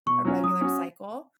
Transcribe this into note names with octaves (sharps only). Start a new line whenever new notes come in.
B2 C#6
F#3 C#4 F4
F#3 D#6
C#4 F#4